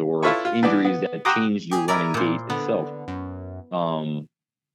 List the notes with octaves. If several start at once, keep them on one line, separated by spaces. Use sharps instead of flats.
E4 F4 A4 B4 C#5
F4
E3 B3 D4 D6
B3
F#5 G5 A#5 C6 D6 D#6
G4 G#4
E4 A#4 D5 G#5 A#5
A#2 C5
D3 B3
F#2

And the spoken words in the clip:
or injuries that changed your running gait itself. Um,